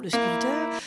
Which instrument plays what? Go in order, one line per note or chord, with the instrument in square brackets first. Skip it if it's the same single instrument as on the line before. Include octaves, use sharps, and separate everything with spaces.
[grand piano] A#3 [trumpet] E4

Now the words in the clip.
le sculpteur.